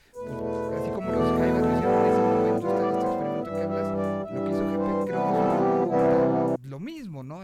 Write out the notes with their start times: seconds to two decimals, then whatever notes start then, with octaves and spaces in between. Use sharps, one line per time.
0.15 E2 B2 A3 B4
0.43 B4
0.70 C5
0.97 E2 B2 A3 E5
1.17 D5
1.38 B4
1.58 A4
1.79 A2 G3 B3
2.60 A2 G3 B3 F4
2.81 D5
2.93 D5
3.01 C5
3.21 D5
3.42 G2 E3 G3 E5
3.69 E5
3.97 D5
4.23 G2 E3 G3 E5
4.51 D5
4.79 C5
5.05 C3 E3 G3 B3 B4
5.32 A4
5.48 F4
5.59 G4
5.81 F4
5.86 C3 E3 G3 B3 E4
6.08 C4
6.28 B3